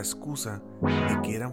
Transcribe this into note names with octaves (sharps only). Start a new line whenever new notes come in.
F#2 D#3 G#3 B3